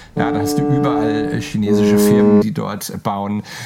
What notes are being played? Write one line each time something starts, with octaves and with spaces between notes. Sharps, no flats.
D3
G#2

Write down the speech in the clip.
Ja, da hast du überall äh, chinesische Firmen, die dort bauen.